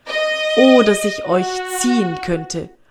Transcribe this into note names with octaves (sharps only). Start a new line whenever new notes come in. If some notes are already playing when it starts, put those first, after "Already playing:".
D#5
F#4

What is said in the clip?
Oh, dass ich euch ziehen könnte.